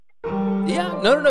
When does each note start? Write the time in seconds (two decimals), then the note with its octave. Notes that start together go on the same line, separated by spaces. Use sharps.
0.24 G3 A#4
0.47 A4
0.69 F3 C5
0.92 D5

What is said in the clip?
Yeah, no, no, no.